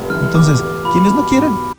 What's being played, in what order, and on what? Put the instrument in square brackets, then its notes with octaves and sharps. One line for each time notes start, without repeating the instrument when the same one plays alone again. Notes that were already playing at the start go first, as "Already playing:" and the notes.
Already playing: [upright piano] F1
[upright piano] E3 [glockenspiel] F6
[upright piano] E2 [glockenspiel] D6
[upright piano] F1
[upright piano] F4 [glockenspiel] B5
[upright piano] B2
B1